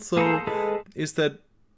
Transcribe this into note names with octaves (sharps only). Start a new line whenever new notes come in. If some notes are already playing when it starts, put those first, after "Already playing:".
A#3 G#4 A4 C5 A#5
G#3 G#4 A4 B4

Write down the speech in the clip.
So, is that